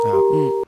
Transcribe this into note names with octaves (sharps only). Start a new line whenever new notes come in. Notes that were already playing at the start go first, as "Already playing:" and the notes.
Already playing: A#4 A#5
G4